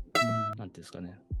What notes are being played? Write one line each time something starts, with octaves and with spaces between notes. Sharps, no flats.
E5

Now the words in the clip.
うんなんていうんですかね、